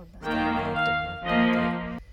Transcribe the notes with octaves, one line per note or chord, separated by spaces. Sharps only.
D#3 A#3 G5
F5
F3 A#3 D#5